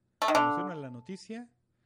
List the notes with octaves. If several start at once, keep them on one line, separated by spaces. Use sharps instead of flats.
A3
D#3
D3